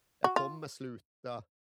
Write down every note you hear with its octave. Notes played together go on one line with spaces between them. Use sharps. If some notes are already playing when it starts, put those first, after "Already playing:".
F#4
F4